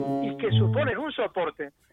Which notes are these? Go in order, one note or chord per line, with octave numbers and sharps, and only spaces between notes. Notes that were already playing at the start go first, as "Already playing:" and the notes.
Already playing: C#3
A2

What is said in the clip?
y que suponen un soporte